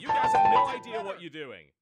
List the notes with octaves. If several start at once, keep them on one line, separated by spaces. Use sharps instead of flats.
A5
A5
G5
A5
B5